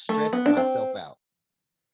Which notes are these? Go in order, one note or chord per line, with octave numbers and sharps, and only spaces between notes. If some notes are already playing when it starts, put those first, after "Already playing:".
A3
B3
D4
C4